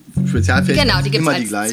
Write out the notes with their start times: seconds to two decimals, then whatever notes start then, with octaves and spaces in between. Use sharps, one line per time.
0.17 C#3 F#3
0.36 F#2
0.55 C#3 F#3
0.74 G#1
0.94 C#3